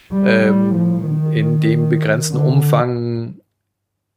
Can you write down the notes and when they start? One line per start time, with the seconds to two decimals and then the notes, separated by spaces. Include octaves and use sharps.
0.12 G3
0.44 G3
0.75 F3
1.06 D#3
2.31 D3